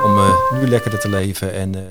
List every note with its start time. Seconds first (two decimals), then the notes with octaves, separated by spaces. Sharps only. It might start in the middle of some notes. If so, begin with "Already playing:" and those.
Already playing: C5
0.53 D5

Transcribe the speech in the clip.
Om nu lekkerder te leven en